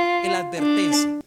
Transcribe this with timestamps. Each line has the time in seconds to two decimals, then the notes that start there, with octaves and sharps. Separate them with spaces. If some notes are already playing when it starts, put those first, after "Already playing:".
Already playing: F4
0.59 D4